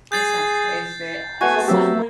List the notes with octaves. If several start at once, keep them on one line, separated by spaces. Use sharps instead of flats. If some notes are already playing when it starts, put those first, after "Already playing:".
G#4 G6 A6 C7
A3 B3 F#4 G#5
F#3 C4 G4 E5